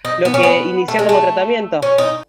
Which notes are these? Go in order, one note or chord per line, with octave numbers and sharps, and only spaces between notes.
D#4
B3
C#4
B3
A3
G#3
A3
C#4
D#4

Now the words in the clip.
lo que inició como tratamiento?